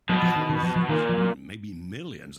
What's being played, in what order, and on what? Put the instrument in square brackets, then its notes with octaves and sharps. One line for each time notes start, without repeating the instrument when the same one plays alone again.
[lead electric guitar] B2 [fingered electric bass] F#3
[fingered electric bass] F3
D#3
D#3
F3
F3
[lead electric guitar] A#2 [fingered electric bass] D#3
[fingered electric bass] F3
F#3